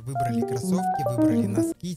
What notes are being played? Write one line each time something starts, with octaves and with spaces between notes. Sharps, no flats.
F5
A#3
G4
F#3
F#5
G5
D5
D#4
A#3
G3
E4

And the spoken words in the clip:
Выбрали кроссовки, выбрали носки,